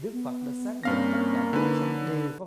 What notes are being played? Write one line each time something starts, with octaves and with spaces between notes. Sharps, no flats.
B3
G2 A#3 C4 C#4 F5 A#6
D3 D#4 B4